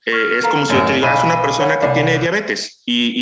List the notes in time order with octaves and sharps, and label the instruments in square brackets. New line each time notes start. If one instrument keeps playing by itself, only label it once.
[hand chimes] C#6 F6 G#6
[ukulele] A4 F5 A#5
[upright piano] A1 F#2 [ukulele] D4 E4 D#5
[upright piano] B1 D#7 [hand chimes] F5 G#5 B5
[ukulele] D#4 C#5 F#5
[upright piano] C2 D5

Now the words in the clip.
Eh, es como si yo te diga, ah, es una persona que tiene diabetes y,